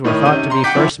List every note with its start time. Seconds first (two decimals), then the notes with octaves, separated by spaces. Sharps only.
0.04 A2 D#3 D#4 C#5 D#7
0.25 C3 C#4 G6 D#7
0.50 A#5 C6
0.64 F#5 G5 D6 G6 B6 D7
0.75 F3 C4 E4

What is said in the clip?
were thought to be first